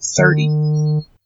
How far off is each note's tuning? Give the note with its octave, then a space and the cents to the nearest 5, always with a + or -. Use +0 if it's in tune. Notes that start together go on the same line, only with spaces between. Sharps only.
D#3 -45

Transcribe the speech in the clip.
30.